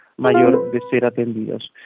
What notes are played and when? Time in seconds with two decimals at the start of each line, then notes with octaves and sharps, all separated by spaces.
0.24 G#4
0.34 F4
0.44 C4
0.54 B4